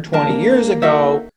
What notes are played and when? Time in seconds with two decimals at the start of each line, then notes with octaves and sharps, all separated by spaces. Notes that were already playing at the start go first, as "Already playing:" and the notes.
0.13 A#3 D4 A#4 A5
0.82 D#4 F#4 E5